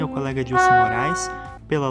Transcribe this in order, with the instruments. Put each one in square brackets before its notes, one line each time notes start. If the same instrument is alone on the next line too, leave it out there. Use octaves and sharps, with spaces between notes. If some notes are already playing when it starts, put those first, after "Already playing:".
Already playing: [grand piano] C4
[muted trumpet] F#4